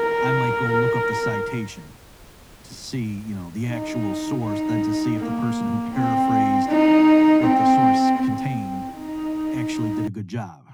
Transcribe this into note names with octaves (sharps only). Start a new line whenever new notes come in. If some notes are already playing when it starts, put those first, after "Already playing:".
Already playing: A#4
A#4
D#4
D#4
A#3
C4
D#4
C4
C4
D#4